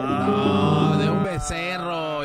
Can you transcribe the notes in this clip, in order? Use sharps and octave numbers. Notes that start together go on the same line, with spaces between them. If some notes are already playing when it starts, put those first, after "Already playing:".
Already playing: C3
G2
G#3
G2
D#3
G2
G#3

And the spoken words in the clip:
no, de un becerro,